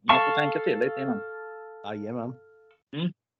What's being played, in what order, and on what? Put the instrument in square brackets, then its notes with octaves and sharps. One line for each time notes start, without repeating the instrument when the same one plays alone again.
[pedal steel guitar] A4 F5 A5 C#6